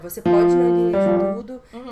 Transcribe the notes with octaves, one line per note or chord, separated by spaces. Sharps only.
F3
G3
F3
G3